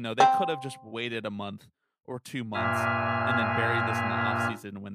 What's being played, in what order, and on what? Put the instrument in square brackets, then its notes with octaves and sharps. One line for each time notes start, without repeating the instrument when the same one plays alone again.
[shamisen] C4
[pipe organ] G2 A#2 A#3 E5 G#5 F6